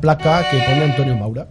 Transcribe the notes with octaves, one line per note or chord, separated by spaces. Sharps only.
F#4 D5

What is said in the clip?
placa que pone Antonio Maura.